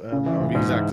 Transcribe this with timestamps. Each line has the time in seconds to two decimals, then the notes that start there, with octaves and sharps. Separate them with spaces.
0.12 C#3
0.26 E3
0.41 C#2
0.55 G#2
0.69 E3